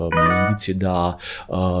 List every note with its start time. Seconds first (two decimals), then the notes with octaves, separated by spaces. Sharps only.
0.12 B4
0.17 D#5
0.21 D#4
0.26 D5
0.30 F#5